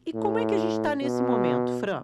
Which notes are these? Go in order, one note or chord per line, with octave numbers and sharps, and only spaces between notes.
A2
B2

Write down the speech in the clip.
E como é que a gente está nesse momento, Fran?